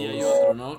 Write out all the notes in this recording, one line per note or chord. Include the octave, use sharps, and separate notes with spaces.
C#5
B2 A#3 C#4 B4